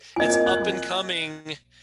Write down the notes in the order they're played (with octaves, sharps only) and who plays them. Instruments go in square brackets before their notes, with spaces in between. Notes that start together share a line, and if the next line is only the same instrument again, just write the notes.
[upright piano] A#3 C4 F4 [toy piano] D#5 G#5
[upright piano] F#6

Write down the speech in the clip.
it's up and coming